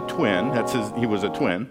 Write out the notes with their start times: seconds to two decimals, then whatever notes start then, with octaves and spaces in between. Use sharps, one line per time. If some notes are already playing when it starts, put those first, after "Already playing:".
Already playing: B2 G#3 C#4 F#4
0.86 D#3 A#3 C#4